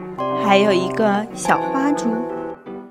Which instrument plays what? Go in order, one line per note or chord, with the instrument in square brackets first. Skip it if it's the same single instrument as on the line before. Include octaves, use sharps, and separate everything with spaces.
[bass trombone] C3 [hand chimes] D5 C6
[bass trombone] E3 [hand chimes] C5 G#5 A5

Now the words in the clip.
还有一个小花猪。